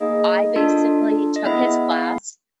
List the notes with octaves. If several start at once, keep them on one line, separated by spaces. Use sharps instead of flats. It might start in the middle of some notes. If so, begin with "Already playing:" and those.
Already playing: A#3 D#4 G#4 D#5
D4 F4 A4
D#5
B3 E4 G#4 E5
F5